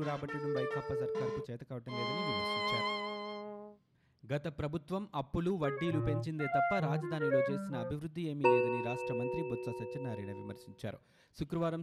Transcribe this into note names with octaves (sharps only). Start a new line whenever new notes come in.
C#3
A4
D5
A4
G3
G#3 C6
G#4
C#5
A#2
F5
F5
D#3
F4
A#4
C#5
G3
F3
F#4 B4 A#5 E7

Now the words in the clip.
రాబట్టడం వైకాపా సర్కారుకు చేతకావటం లేదని విమర్శించారు. గత ప్రభుత్వం అప్పులు వడ్డీలు పెంచిందే తప్ప రాజధానిలో చేసిన అభివృద్ధి ఏమీ లేదని రాష్ట్ర మంత్రి బొత్స సత్యనారాయణ విమర్శించారు. శుక్రవారం